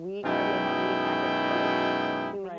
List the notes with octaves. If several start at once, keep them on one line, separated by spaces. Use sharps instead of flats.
F#2 B2 G#3 D#4 E4 G5